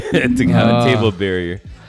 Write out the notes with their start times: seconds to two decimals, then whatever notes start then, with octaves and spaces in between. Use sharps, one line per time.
0.12 C#4
0.24 B3
0.35 C4
0.47 F3
0.58 A3